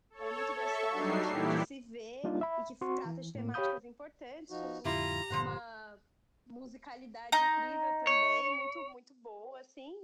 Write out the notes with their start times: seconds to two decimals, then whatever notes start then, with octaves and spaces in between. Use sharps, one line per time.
0.10 A4 C#5
0.53 A4 E5 C#6
0.90 F#3 G3 D4 D#4 C7
1.28 A#2 E3 E4 G4
2.24 G3 A#3 D4 D#4 F4
2.41 E5 B5
2.81 C4 F#4 C6 C#6
3.06 E3
3.35 A2 A#3
3.54 G4 C#5 F5 B5 D#6 G6
4.50 F3 D#4 F#4
4.85 F2 A2 D3 G3 E4 F4 G4 A#5
5.30 G1 A#2 D3 F3 C5 F#5
7.32 D#4 A#5
8.07 C#5